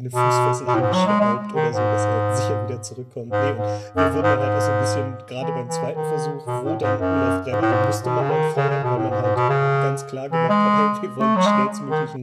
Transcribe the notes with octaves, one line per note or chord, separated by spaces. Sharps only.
B2
B2
A2
G#2
F#3
G#3
G#3
D#3
G#2
G#2
G#2
F#2
F#2
G#2
G#2
E3
E3
D#3
B2
A2
G#2
F#2
G#2
A2
G#2
B2
C#3
D#3
C#3
C#3
B2
A2
G#2
G#2
B2
C#3
E3
G#3
A3
F#3
G#3
D#3